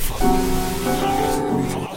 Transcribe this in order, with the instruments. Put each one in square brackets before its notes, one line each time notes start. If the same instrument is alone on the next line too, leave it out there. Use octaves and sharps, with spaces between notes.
[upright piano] C2 C3 F#3 F#5
D2 D3 G3 C4 F#5
G4
A4
F#1 F#2 F#3 A3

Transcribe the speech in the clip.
fuck with uh, Meek, I. Yeah. I, I,